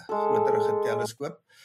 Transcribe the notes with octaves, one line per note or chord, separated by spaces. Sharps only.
G#3 A4